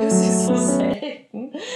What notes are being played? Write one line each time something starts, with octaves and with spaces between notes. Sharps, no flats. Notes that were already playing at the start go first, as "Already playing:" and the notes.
Already playing: A3
F#3
B3
C#4